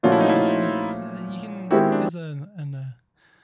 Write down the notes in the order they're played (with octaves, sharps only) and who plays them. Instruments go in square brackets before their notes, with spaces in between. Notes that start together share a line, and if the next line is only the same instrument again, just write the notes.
[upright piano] A#2 F3 A3 C#4 F#4 [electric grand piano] F4
[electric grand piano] E4
D#4
E4
[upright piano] D#3 G#3 C4 E4 G4 [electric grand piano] F#4
[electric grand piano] D4